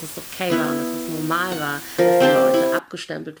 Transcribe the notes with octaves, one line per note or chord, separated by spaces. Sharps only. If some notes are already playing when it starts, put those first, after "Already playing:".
B3 E4 B4
F#5
F3 A#4
C4 G4 C5 A5
E4